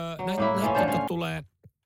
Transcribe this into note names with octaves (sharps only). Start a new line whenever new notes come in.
F#3
A2 A#3 E4
E3 F3 C#4
D3 F4 A4 C5
C#4 F5